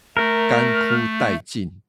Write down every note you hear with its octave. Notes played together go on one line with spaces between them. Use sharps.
A3 A#4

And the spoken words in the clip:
干枯殆尽。